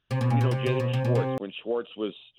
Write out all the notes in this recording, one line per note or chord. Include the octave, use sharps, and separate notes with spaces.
C3
B2
A#2
B2
C3
C3
B2
C3
B2
C3